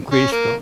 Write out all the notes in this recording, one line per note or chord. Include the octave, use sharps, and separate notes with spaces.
C#4
A#3